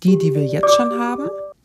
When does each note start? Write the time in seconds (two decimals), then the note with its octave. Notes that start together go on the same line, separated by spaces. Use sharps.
0.08 G4
0.21 G4
0.35 D5
0.49 D5
0.63 D5 D6
0.77 D5
0.90 G4
1.04 G4
1.18 D5
1.33 D5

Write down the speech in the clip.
die, die wir jetzt schon haben?